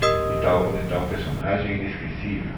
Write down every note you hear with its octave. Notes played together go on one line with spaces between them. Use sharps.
G4 A#4 D#5 D#6 E6